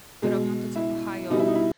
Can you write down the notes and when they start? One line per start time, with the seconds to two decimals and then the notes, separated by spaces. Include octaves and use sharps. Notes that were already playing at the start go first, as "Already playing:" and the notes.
0.22 B2 G#3
0.76 E4
1.30 B2 G3 D#4
1.39 E4
1.48 D#4
1.55 E4